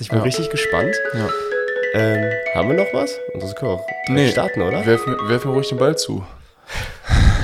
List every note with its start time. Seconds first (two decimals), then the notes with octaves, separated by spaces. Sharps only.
0.10 E5
0.34 A4
0.58 A4 A6
0.64 B6
0.70 A6
0.81 C#5 B6
0.93 G#6
1.05 G#4 F#6
1.28 G#4 E6
1.52 B4 G#6
1.68 A6
1.76 B4
1.83 B6
1.99 E5 B6
2.15 A6
2.23 B4
2.31 B6
2.46 E5 C#7
2.62 B6
2.70 B4
2.78 C#7
2.94 B4
3.18 B4
3.42 E5
3.65 E5
3.88 F#5 B6
4.04 C#7
4.12 B4
4.20 B6
4.35 B4 B6
4.48 A6
4.60 F#5
4.71 C#7
4.83 G#4 B6
4.95 D#6
5.07 D#5 D#6
5.19 C#6
5.30 G#4
5.54 D#5
5.78 B4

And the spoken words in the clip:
Ich bin Ja. richtig gespannt. Ja. Ähm, haben wir noch was? Und das können wir auch direkt starten, oder? Werf mir, werf mir ruhig den Ball zu.